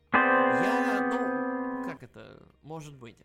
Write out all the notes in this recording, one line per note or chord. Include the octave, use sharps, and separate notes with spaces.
B3 C4 G#4 C5 D5